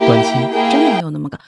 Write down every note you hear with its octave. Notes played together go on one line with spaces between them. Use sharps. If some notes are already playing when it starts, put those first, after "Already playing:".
Already playing: A#3 E4 G4 G5
A#3 E4 G#4 G5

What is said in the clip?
短期真的没有那么高。